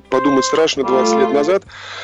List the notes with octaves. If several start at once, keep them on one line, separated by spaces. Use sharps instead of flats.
C5
G3 A3 F4